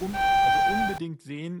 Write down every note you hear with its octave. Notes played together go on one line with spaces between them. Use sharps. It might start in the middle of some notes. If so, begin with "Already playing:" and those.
G5